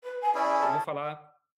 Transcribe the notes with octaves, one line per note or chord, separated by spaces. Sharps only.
B4
G#5
C#4 E4 G#4 D5
A5